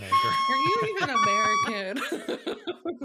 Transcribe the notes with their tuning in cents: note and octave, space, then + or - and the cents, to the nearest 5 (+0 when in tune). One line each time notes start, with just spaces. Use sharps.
C#6 -35
C#6 +45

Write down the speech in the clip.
anchor. Are you even American?